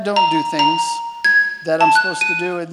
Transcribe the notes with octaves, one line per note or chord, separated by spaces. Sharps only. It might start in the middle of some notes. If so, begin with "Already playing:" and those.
A#5
A#5
G#6
A5
F#6
D#7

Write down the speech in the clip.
don't do things that I'm supposed to do, and